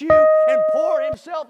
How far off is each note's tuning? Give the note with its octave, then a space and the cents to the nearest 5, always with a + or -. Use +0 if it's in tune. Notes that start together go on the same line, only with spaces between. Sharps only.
D#5 +5